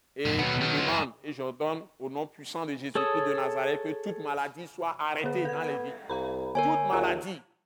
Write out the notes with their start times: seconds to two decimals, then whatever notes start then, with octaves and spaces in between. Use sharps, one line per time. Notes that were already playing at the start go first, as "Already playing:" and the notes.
0.26 F#2 A#2
0.39 D#2 B2 F#3 B3
0.61 D#3
0.78 G#3 F4
0.92 F#2
2.95 G#4 A4 C#5 A5 D#6
5.24 D3 B3 G#4
5.45 A4 G#6
6.09 C2 F5 A#5 B5
6.55 D3 A#4 C#5 G#5
6.93 D#2 F4 G#4 E5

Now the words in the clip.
Et je demande et j'ordonne au nom puissant de Jésus-Christ de Nazareth que toute maladie soit arrêtée dans les vies. Toute maladie,